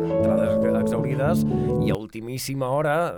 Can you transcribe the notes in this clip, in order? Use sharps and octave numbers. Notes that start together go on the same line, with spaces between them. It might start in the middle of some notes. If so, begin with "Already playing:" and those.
Already playing: E3 A4
C#5
A1
D5
A1 C#5
B4
A1
A4
D3
D2
E1 F#4
B4
D3